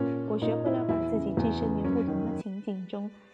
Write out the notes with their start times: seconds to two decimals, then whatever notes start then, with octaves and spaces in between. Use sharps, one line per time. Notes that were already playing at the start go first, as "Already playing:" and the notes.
Already playing: A#2 C#4
0.42 A#2 D#4
0.66 E4
0.89 E2 E4
1.13 C#3 E3
1.37 E2
1.61 C#3 E3
1.85 F#2 C#4
2.08 D#3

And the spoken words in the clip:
我学会了把自己置身于不同的情景中，